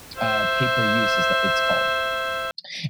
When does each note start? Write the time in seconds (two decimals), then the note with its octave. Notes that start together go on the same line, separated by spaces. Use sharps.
0.18 C5 E5